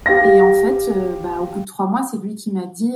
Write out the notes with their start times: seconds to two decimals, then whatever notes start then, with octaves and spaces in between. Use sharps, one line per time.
0.06 G4 F5 A#6